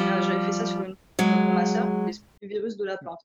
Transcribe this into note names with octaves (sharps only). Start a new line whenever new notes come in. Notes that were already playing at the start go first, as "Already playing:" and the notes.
Already playing: F3 G3
F#3 G#3